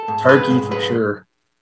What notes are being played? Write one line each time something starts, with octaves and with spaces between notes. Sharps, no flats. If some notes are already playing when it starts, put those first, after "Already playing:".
Already playing: A4
G#2
G#3 B4
G#2
G#3 B4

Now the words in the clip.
turkey for sure.